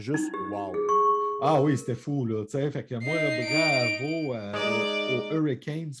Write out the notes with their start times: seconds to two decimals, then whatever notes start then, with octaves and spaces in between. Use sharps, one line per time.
0.14 D#4
0.34 G4
0.74 G#4
0.89 C#6
1.45 A#4
3.02 D#4 C7
3.44 D#4 D7
4.54 G#3 D#4 D5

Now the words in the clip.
juste wow. Ah oui, c'était fou, là. Fait que moi, bravo euh, aux, Hurricanes